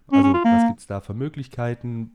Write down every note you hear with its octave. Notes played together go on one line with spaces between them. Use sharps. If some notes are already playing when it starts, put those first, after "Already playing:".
C#4
C#4
F4
A#3